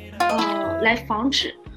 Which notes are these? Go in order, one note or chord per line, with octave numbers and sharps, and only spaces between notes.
F4
D#5
E4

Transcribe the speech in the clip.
呃，来防止